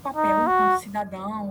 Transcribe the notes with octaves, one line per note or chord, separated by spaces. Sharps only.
D#4
F#4